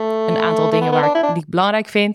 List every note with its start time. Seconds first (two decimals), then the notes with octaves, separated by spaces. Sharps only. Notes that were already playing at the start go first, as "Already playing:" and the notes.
Already playing: A3
0.72 A3
0.81 B3
0.92 B3
1.03 D4
1.15 E4
1.23 D4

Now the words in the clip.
een aantal dingen waar ik, die ik belangrijk vind.